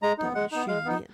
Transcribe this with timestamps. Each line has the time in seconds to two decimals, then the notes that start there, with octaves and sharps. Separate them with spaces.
0.02 G#3 A#5
0.18 B3 D#4
0.35 G#3 F#5
0.52 B3 D#4
0.68 G#3 F5
0.85 B3 D#4